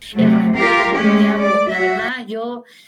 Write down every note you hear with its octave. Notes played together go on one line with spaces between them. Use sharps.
C3 F#3 A3
F4 G4 A#4 F5
G#3 A3 C#4 G4
D5
F#4 E5